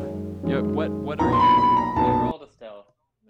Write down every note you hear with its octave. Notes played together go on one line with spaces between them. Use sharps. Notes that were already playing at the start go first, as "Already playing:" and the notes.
Already playing: F#2 D#3 G#3 C#4
F#2 D#3 G#3 C#4
B1 A#2 F#3 B3 A#5
C6
B5
B5
A#5
B1 A#2 F#3 B3 A5